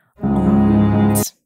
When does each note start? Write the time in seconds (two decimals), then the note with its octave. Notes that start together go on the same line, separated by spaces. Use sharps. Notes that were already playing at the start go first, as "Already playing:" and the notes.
0.23 C#2 G#2 G#3
0.46 C#2
0.69 E3
0.93 C#2